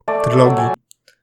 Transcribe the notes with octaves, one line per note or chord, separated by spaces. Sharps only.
A3 D5
E5
F#3
G#5